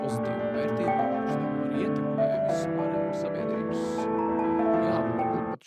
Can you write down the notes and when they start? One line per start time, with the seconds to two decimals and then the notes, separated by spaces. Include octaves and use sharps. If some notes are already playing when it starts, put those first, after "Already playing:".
Already playing: A3 D4 G5
0.09 A#2
0.23 G4
0.39 D4
0.54 A3
0.68 A#2
0.83 G4 G5
0.99 C4 F5
1.14 A3
1.29 D3
1.44 D3
1.59 C4
1.74 A3
1.89 D3
2.04 D3
2.18 D4 E5
2.34 G3
2.49 E3 F5
2.64 E3
2.79 D4 A5
2.94 G3
3.08 E3
3.24 E3
3.39 A3
3.54 E3
3.68 E2
3.84 E4
3.98 A3 A5
4.14 E3 A#5
4.28 E2 A#5
4.39 E4 A5
4.59 A3 F5
4.65 E5
4.74 F3 F5
4.88 A#2
5.03 A#2
5.18 A3 G5
5.34 F3